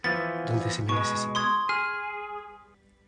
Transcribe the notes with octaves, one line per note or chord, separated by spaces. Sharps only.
E3 F3 B3 A6
B2 G#3 C#6
C6 D#6 G#6
G#4 F6